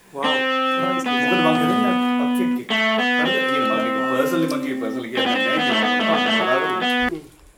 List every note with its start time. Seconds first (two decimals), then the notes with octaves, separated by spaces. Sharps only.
0.24 C4
1.06 B3
2.70 A3
2.98 B3
3.25 C4
5.17 C4
5.26 B3
5.35 C4
5.59 B3
5.70 A3
5.82 B3
6.00 A3
6.13 B3
6.26 A3
6.40 F#3
6.82 B3